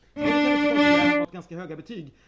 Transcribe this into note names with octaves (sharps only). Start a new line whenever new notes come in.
D4
D4